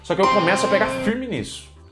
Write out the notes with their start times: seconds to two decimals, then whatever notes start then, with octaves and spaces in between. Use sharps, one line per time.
0.23 B1 C4 C6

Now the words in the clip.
Só que eu começo a pegar firme nisso